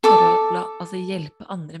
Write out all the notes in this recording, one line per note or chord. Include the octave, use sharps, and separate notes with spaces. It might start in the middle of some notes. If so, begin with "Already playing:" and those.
A4 D6